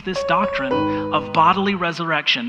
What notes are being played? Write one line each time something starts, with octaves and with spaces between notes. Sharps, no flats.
C#5
C#5
G#2 D#3 B4